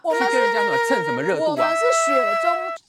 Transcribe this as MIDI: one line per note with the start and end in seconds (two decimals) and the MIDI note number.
0.10 1.42 70
1.57 2.75 76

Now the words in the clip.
我们是跟人家什么蹭什么热度啊？我们是雪中